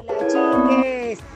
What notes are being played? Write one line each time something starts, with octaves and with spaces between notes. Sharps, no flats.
G4 G#4 A#4 B4 C#5 A5
E4 C#5 F5 G#6
D5 E5 F#5 A5 B5 D#6
B3 C4 C#6